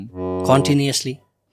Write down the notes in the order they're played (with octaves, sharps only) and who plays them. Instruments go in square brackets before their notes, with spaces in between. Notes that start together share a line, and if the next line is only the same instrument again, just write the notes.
[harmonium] F#2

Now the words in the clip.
continuously